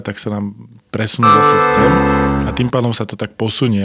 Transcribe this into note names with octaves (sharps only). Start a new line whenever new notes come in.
D3 B3 A4 C5 D6 E6
C#2